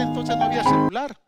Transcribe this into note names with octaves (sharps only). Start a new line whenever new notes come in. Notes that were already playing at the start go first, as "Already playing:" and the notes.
Already playing: D#3 B3 F5 G#5
F5
G5
G#5
D#3 G#3 C4 G5 B5